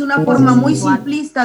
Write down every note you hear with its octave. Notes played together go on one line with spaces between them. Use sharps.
D#3
B3
C3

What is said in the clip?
una forma muy simplista